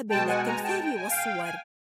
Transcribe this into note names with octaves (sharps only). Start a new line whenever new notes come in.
B2 G#3 G5 A5
F#5 G#5
G#5 A#5
G5 A5
G5
G#5
F5 G5
G#5